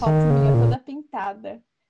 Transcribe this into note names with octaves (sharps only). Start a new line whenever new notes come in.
D#3
C#3
A#2